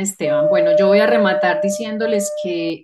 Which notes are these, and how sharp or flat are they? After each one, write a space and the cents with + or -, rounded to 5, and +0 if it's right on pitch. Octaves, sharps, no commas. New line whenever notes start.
D5 +45
D5 +40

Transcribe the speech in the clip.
Esteban. Bueno, yo voy a rematar diciéndoles que